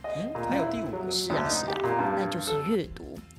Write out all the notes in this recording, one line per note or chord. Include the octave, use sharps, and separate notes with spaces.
D#5
A#2
E4
F#3
D2
D#4
G4
A#2
G2
A4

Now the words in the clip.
嗯，还有第五个。是啊，是啊。那就是阅读。